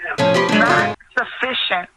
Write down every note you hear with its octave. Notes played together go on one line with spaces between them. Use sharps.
A2 F3 C#4
F3 G4 B4
F#3 D4
F#2 D3 F4
G#2 G#3